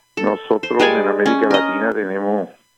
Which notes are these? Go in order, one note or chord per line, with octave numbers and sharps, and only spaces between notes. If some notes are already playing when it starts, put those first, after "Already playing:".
A4
C5
G3 G#3 D5 G#5
C#4
A#4 D#5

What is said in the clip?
nosotros en América Latina tenemos